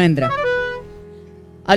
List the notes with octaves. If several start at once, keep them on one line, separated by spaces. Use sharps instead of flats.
E5
C#5
D5
B4